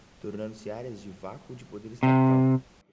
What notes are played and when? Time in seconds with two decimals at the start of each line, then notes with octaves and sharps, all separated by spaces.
2.03 C3